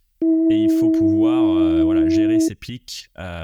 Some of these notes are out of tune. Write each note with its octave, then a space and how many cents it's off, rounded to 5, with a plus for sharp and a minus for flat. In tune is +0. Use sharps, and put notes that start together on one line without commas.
E4 -30